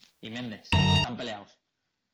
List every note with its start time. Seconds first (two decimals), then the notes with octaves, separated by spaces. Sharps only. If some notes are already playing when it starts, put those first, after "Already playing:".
0.73 F#2 D3 A#5